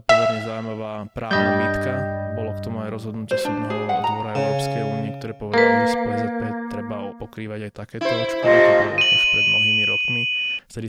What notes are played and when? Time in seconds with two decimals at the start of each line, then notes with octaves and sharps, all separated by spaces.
0.09 E5
1.31 G2 G3 D#5 G6
3.31 C5
3.45 D4
3.70 G#4
3.89 F#5
4.04 A#5
4.35 C#3
5.54 A#3 A#4 B4
8.01 E4 C5
8.42 A2 C3 F4 D#5 A5
8.98 D#7 F#7